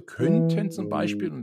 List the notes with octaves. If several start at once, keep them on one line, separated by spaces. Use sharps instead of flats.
E3
G#2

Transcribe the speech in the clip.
könnten zum Beispiel, und